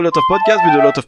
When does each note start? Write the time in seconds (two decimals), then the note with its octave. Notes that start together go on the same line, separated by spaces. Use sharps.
0.12 C6
0.31 A5
0.44 E5
0.57 A5
0.68 G5
0.78 E5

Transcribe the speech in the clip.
a lot of podcasts with a lot of